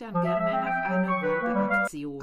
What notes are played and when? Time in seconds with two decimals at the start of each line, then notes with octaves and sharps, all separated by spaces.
0.14 F3
0.25 E5
0.38 E5
0.52 C4
0.66 G5
0.89 F#3
1.09 C#6
1.22 B4
1.42 A#3
1.54 G3
1.70 F5